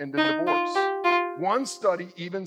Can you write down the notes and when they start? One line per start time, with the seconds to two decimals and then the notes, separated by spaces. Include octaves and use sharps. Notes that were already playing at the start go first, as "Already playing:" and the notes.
0.18 D#4
0.47 F4
0.75 G4
1.04 F4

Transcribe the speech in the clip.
end in divorce. One study even